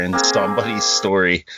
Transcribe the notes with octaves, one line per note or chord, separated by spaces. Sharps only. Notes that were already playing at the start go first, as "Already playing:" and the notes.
A#3 C4 G#4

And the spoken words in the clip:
in somebody's story,